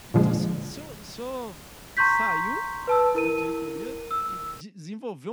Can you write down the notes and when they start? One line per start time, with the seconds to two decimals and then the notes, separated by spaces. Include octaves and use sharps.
0.14 A#2 D3 F3 G#3
1.97 A#5 C6 C#6 G6 B6
2.87 B4 A5 E6
3.14 E4 A#4 D#7
4.11 E6